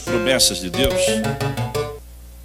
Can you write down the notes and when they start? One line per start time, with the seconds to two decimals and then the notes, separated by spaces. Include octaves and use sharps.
0.07 F3
0.74 F#3
0.90 F#3
1.07 A3
1.24 C#3
1.40 C#3
1.57 B2
1.75 D3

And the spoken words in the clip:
promessas de Deus.